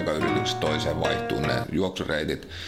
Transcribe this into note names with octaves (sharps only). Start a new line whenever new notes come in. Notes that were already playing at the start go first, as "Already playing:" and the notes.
Already playing: D#4
F4
A#2 F#4
A#2
A#3
A#2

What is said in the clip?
joka yrityksessä toiseen vaihtuu ne juoksureitit,